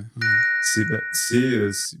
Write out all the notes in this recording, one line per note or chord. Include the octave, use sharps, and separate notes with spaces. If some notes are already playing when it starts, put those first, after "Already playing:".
F#6 A#6 D7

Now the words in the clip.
ouais. c'est bah, c'est euh,